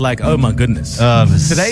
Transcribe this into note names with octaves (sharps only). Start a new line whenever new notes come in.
C#2 C3 F#3 A#3
C3 D#3 G#3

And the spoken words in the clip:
like, oh my goodness. It was- Today